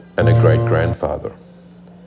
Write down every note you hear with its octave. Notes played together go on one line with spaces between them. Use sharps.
A#2